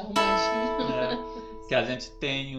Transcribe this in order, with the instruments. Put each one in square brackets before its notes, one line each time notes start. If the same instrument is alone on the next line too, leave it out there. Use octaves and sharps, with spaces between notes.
[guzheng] E4 A4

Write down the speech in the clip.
arrumadinho. É, que a gente tem